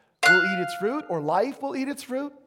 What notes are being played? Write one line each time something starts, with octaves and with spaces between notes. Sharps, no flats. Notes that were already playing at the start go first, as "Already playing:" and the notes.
F5 F#6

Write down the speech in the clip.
will eat its fruit, or life will eat its fruit?